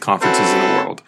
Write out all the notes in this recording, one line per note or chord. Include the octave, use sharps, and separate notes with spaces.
C4 C#4 E4 F#4 A4 B4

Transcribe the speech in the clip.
conferences in the world.